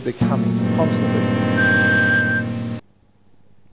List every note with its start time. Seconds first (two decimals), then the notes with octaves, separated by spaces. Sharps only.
0.21 A#2 F#3 A3
0.59 G2 D#3 C4
1.57 G6